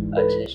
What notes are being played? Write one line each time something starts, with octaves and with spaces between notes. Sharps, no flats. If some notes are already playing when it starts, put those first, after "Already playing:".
Already playing: G#2 E3 G#3
A4 B4